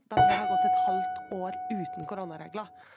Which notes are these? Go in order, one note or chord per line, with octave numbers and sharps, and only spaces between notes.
F#5